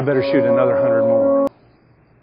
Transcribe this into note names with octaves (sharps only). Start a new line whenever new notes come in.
C#3
F3
C#3
F3
A#3
C#3
C#4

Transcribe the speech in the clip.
better shoot another 100 more.